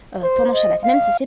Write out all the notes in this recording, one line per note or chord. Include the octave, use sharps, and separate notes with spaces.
C5
D#5
F5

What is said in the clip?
euh, pendant Shabbat, même si c'est